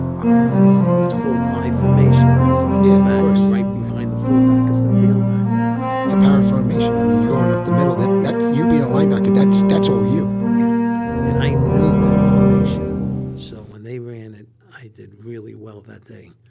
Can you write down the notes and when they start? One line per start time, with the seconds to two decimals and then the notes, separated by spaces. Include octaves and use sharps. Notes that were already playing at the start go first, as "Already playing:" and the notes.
Already playing: F1 F2 C3
0.23 A#3
0.54 G3
0.85 F3
1.15 F1 F2 C3 A#3
1.78 G3
2.08 A#3
2.39 C4
2.70 G3
3.63 A#1 A#2
4.24 C4
4.87 G3
5.18 G3
5.49 A#3
5.80 C4
6.10 A#1 A#2 G3
6.72 A#3
7.34 F3
7.65 F3
7.95 G3
8.26 A#3
8.58 A#1 A#2 A#3
8.89 G3
9.19 G3
10.43 A#3
11.05 F1 D#2
11.66 G3